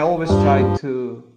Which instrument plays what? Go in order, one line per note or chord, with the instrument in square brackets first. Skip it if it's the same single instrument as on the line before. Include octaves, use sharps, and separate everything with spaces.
[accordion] E3
[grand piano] G2 [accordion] F3
[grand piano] G3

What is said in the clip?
always try to